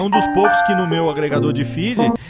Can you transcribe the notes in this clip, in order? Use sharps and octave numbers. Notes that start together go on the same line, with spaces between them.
D4 G5 A#5
F5 A5 D6 F#6 G6
G#4
A#2 C4
G#3 A#3 B3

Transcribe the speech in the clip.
um dos poucos que no meu agregador de feed